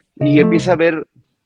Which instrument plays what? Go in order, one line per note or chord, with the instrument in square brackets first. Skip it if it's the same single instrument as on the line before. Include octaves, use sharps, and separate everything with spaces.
[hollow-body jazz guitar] C#3 D#5
F3 A3
C2